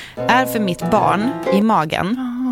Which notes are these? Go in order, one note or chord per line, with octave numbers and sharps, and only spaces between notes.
B2 B3 C4
A#2 E3 G3 B3
B2 D3 E3
E3 F3
C#4 F#4 G4 B4 C5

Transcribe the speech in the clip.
är för mitt barn i magen